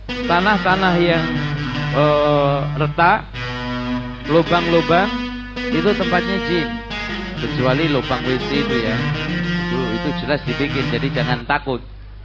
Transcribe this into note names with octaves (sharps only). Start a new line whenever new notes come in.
B3
A#3
F#3
F3
D#3
B2
D3
D3
B2
D3
B2
D3
D#3
G#3
B3
B3
A#3
B3
A#3
G#3
F3
F#3
D#3
D3
D3
D#3
D3
D#3
F3
G#3
A#3
A#3
B2
D3
D#3
F3
F3
D#3
B2
D3
D#3
D3